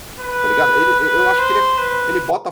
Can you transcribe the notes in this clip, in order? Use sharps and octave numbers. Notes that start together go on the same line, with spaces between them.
B4
B4
C5
B4